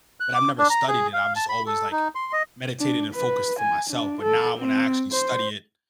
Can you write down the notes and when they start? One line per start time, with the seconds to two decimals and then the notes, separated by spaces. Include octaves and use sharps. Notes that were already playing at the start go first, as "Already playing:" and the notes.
0.20 F#6
0.35 D6
0.58 D4
0.70 A#5
0.88 G#4
1.13 F5
1.36 A5
1.49 B5
1.67 A4
1.92 D#4
2.15 C6
2.33 D#5
2.79 D4
3.14 B4
3.60 G#5
3.90 D4
4.23 A4
4.58 C4
5.11 C5